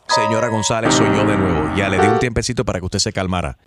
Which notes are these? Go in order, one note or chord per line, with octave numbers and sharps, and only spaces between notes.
C#5 D#5 A#5 B5 D#6 G#6
A1 C3 D#4 G4
F#4 G4 A4 A#4 F5 F#5